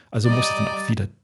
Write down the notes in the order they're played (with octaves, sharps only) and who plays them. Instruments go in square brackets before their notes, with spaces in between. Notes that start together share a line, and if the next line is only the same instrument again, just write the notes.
[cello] G3 [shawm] D5 [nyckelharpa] D#5 A#5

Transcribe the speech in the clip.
Also muss ich dann auch wieder